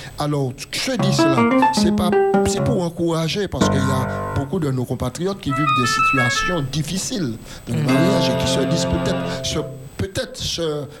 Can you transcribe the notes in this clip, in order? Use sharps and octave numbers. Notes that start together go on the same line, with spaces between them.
C#2
E4
A#3
C4
A5
G#3
G4
G3
C#2
G1
E5
D#6
A4
E6
C#5
A4
F2 C3 C5 E5